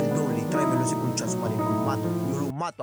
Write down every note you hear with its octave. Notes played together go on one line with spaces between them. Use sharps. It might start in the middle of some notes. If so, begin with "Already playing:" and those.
Already playing: D#3 G#3 D4
B3
D#3
F#3
D#4
E4
B2
D#4
A3
B2
F#3
A2
D#4
A3 E4
A2
F3
C#3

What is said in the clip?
el doble y tráemelo ese conchazo madre que lo mato. Yo, yo lo mato